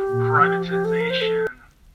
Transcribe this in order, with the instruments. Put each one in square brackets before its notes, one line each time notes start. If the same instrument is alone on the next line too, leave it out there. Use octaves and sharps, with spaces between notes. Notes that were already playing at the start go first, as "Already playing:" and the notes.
Already playing: [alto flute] G4
[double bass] A#2
F3
[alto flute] G4
A4
A#4
C5
A4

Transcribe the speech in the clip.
privatization